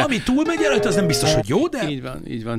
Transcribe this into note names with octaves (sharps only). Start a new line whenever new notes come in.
A4
G#4
B2
D#5
F5
D#3